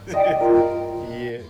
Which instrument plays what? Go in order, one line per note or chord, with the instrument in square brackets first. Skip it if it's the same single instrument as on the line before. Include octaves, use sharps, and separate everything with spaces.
[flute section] D5 G5 [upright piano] D#5
[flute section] F4 [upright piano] A#4